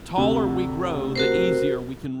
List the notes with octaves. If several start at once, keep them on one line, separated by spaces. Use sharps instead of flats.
D2 C3
F#4 A#4 C5